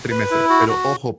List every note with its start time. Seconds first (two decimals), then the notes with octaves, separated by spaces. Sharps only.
0.11 B4
0.31 E4
0.50 F#4
0.69 F#4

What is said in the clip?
trimestre. Pero ojo,